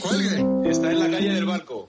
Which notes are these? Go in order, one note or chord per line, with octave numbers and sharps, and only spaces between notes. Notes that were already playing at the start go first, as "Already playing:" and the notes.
G3
C4
E3
E4
G3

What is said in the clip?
Cuelgue. Está en la calle del barco.